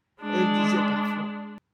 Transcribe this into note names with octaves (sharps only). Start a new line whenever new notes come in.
G#3 D4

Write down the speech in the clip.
elle disait parfois